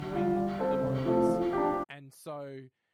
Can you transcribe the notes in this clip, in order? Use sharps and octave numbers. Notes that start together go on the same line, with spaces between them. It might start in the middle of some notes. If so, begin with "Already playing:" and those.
Already playing: D3
G3 F4
G3
C4 A4 C5
C3
F3 A3 C4
F3
D4 G4